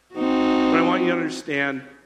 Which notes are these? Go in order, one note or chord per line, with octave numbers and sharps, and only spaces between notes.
C4 D#4 F#4